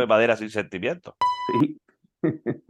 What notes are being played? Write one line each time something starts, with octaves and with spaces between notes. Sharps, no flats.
B5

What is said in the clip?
de madera sin sentimiento. Sí.